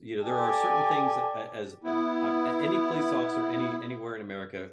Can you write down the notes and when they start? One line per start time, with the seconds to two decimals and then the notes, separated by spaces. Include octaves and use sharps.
0.23 G4 A4 D5 G#5
1.84 B3 E4